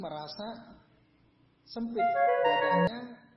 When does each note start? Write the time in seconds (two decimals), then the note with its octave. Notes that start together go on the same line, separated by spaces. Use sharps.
1.99 F5
2.15 C#5
2.27 B4
2.45 A#5
2.61 C#5
2.73 F3